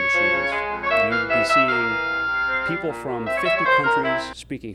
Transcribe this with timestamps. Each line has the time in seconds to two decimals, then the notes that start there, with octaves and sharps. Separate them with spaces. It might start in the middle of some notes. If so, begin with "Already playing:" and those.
Already playing: C#5
0.13 F3
0.32 C#3
0.51 G#3
0.71 F2
0.84 C#5
0.90 A#3 E5
1.10 E3 F5
1.29 C3 E5
1.49 C3 E5
1.69 A#3 F5
1.88 E3
2.08 C3
2.27 C3
2.47 C4
2.66 G3
2.86 A#2
3.06 A#2
3.25 C4 E5
3.38 C#5
3.44 G3 E5
3.56 C#5
3.64 A#2 C5
3.84 A#2 A#4
4.03 C4 E4